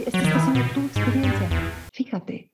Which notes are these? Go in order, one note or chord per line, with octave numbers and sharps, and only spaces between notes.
F#3
D#3
E3
B2
G#2
G2
E2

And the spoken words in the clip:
esta está siendo tu experiencia. Fíjate,